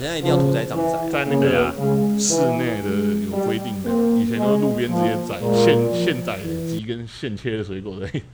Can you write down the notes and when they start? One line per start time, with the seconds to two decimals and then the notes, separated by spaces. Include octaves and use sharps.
0.21 C#3 F3
0.73 E3
1.26 C#3 A#3
1.78 C#3 G#3
2.29 E3
2.81 G#3
3.32 G3
3.85 A#3 C4
4.36 G#3
4.88 F3 A#3
5.40 A#2 G#3
5.92 F3
6.44 E3